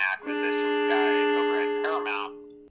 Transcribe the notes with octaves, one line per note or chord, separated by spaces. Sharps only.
D4 G#4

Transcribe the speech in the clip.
acquisitions guy over at Paramount.